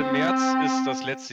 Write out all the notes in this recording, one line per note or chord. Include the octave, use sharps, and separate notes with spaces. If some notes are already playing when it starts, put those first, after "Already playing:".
Already playing: C4